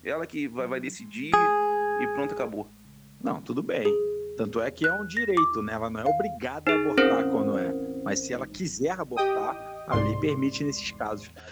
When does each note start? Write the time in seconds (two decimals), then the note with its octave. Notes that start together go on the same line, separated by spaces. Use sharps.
1.34 G#4
3.85 G#4
4.84 F#6
5.17 A#6
5.37 D6
6.06 F5
6.67 D#4 G#4
6.98 C4 C#4 A#4 C5
9.17 G4 D#5 G5 D#6
9.92 C2 G#2 D5 C6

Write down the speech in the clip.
Ela que vai, vai decidir e pronto, acabou. Não, tudo bem. Tanto é que é um direito, né? Ela não é obrigada a abortar quando é. Mas se ela quiser abortar, a lei permite nesses casos.